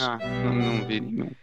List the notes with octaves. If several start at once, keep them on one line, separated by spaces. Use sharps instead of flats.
B1 B2 G3 B3 E5
F#5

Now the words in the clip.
Ah, não, não vi nenhum.